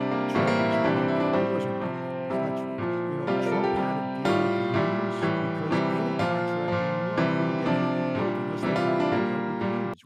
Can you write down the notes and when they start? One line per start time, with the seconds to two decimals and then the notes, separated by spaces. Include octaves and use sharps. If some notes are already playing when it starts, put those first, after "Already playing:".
Already playing: C3 G3 D4
0.11 A#3
0.35 A2 E3 G3 A#3
0.42 C4
0.47 A#3
0.59 E4
0.72 E4
0.84 C3 E3 G3 D4
0.97 C4
1.08 E4
1.20 D4
1.33 A2 G3 C4
1.81 C3 F3
2.30 C3 G3 E4
2.78 A#2 F3
3.27 C3 G3 F4
3.39 F4
3.46 A#4
3.52 A4
3.64 G4
3.76 C3 G3
4.25 A2 G3 F4
4.74 A#2 G3 E4
5.22 A2 E3 G3
5.71 C3 E3 G3
6.19 A#2 F3 F4
6.68 A#2 F3
7.17 C3 E3 G3
7.66 C3 F3 D4
8.15 A#2 G3
8.63 C3 E3 G3 E4
8.76 F4
8.87 E4
9.00 D4
9.12 A#2 G3 A#3
9.61 A#2 G3